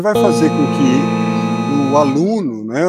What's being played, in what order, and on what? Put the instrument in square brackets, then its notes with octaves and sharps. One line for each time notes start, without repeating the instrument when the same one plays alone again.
[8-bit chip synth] A#2 G#5 D#6 [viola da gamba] F3 A3 E4 [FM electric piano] A#3